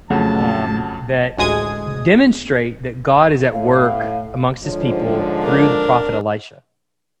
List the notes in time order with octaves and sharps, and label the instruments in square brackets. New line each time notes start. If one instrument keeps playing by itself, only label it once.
[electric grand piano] F2 C#3 F#3 [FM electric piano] A3 F#5 [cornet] A5
[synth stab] A1 D2 G#3 D#6 G#6
[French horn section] A2 [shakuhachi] F5
[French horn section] G#2 D3 F3 [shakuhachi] C#5
[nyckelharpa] D4 A#4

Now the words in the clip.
um, that demonstrate that God is at work amongst his people through the prophet Elisha.